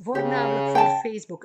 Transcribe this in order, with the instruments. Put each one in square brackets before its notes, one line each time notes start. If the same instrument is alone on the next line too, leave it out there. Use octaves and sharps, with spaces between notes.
[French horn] C#3 [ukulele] G4
[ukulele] G5 A5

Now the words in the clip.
voornamelijk voor Facebook